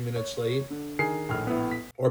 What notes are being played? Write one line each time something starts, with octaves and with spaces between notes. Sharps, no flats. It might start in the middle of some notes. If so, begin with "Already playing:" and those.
C#5
D3
D#3 G#4 C7
A#1 A2 F6
B3 E4
B6